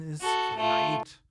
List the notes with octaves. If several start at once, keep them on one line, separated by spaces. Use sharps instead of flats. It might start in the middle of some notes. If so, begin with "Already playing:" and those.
F#4 A4
A3 F4